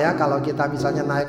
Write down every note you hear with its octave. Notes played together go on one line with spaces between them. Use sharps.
C2 C3 D#3 F#4
C#2 C#3 E3 F#4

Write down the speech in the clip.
ya kalau kita misalnya naik